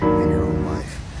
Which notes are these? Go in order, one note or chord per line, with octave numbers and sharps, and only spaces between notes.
G2 D#3 F#3 A#3 B5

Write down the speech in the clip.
in your own life.